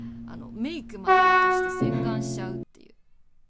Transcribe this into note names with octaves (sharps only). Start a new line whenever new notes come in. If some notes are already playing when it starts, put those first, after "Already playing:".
Already playing: A#2
F#4
C3 F3 A3 C#4 F4